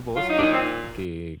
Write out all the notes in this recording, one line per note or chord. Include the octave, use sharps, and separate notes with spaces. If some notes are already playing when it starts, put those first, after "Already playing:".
F#3 F4
D#4
A#2 D4
D#4
C4